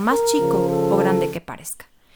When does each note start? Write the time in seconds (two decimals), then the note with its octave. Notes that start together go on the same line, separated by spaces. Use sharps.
0.11 A#4
0.40 C#3 F3
0.68 A4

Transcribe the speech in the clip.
más chico o grande que parezca.